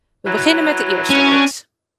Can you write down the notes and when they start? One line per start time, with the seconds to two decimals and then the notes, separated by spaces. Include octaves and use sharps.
0.26 E3 F#3
1.10 C#4
1.32 D4 E4 F#4